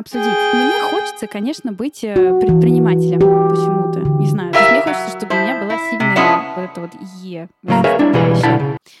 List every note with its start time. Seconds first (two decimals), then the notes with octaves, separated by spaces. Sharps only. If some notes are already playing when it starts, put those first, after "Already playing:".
0.15 G#4 G5
2.16 F#4
2.49 E3
3.21 G4
4.05 D3
4.53 E4 F4 G4 A#4 E5 F5
4.87 F#3
5.30 F3 E4 C5
5.70 E4
6.00 C3
6.16 F3 G#3 B3 C#4 D4 E4
7.68 A2 C#3 F#3 A#3 A#5
7.84 G#4 A#4 B4 C#5 E5 F5
7.99 D4 E4
8.13 C#2 B2 E3 G3 G#4 B4
8.43 B2 D3 E4 G5 A5 B5
8.60 C#3